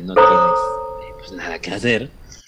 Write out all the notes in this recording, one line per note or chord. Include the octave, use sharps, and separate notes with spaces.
A4 C5 C#5 A#5 D#6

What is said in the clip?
no tienes eh, pues nada que hacer.